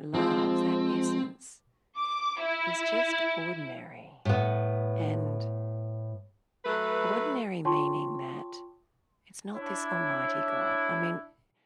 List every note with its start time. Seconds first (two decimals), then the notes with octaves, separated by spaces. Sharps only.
0.14 F3 G#3 C4
1.97 D6
2.40 E4
4.25 A2 B3
6.65 F#3 A3 B4
7.65 F4 C#5 G5 A5 C6 C#6
9.55 D4 E4 C#5
9.90 C#5
10.24 C#5